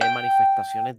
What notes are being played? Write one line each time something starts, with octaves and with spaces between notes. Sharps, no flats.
G5